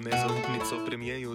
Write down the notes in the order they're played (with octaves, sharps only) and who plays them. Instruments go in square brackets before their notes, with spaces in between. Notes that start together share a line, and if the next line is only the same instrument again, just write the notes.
[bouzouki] B2 F#4
A4
A3
F#4
A2 E4